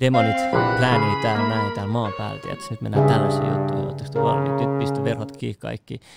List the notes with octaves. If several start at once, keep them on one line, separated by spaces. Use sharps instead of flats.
C4 F5
A#1 C3 E3 F#5 B5
C#3 G#4
A#3 A#4 E5
C#5
G2 C#3 G#4 E5
C#3 A#4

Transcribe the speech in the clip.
demonit plänii täällä näin, täällä maan päällä, tiedät, sä, nyt mennään tällaisiin juttuihin, ootteko te valmiit? Nyt pistä verhot kiinni kaikki,